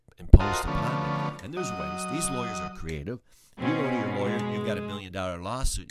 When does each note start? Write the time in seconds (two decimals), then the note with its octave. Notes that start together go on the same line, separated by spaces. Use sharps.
0.40 F4 F#4 A4 A#4 C5 D#5
0.67 D3 F3 A3 B3 C#4
1.57 F#3 D#5
3.60 B2 C4 C#4
4.23 G#3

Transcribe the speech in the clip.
imposed upon them. And there's ways. These lawyers are creative. You go to your lawyer and you've got a million dollar lawsuit.